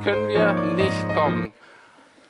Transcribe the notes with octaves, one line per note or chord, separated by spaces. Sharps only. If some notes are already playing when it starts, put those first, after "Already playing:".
Already playing: G#2
C5
F3 A#3 D#4 C#5
D5
G#2 D#5
D#5
F3 A#3 D#4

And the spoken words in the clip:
können wir nicht kommen.